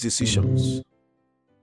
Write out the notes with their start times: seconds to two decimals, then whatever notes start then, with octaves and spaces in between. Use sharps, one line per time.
0.21 A2
0.32 G2
0.43 C3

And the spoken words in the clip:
decisions.